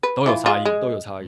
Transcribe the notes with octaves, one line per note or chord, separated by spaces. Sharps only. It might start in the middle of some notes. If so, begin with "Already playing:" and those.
B4
E3 E4 F4
G#3 F4
G#3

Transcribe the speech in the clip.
都有差异。都有差异。